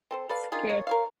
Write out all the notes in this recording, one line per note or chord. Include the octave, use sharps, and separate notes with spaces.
C4 A4 C5
A4 B4 D5 F5
D#3 D4 F4 G#4
A#3 C#5
A#4 C#5 F5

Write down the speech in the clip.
Sequer